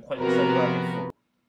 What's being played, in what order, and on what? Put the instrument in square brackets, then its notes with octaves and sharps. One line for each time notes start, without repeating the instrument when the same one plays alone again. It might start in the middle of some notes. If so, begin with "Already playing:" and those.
[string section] C3 F3 B3 F#4 A#4 B4